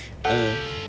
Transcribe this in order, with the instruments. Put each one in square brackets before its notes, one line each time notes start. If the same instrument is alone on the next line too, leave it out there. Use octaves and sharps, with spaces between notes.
[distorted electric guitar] C#4 F4 [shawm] G4 [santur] A4 [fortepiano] F#5